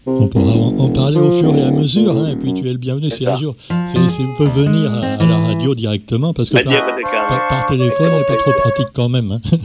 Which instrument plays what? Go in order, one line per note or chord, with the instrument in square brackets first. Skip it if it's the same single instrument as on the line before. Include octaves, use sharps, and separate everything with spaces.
[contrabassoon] C3
C2
G1
E1
F3
D1
A#2
A2
D#1
F#2
[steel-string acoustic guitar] F3
F3
G#4
D2
G#3
C4
E3
[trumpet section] A3 C#4 E4 F#4 B4 D#5
D4 C5 F5 A5 C#6
C#5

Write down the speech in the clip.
On pourra en, parler au fur et à mesure, hein, et puis tu es le bienvenu. C'est un jour, c'est, vous pouvez venir à, la radio directement parce que par, par, téléphone n'est pas trop pratique quand même. Hein.